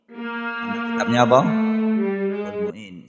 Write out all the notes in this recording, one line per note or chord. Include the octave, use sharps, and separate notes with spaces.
A#3
A3
G3
G#3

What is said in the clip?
Nama kitabnya apa? Fathul Mu'in.